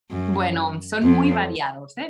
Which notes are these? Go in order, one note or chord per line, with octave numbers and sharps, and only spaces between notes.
F#2
F2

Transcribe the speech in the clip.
Bueno, son muy variados, ¿eh?